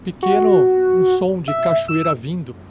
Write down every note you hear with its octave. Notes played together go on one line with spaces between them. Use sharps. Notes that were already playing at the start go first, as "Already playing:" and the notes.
F#4
E5
E6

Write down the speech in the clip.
pequeno um som de cachoeira vindo,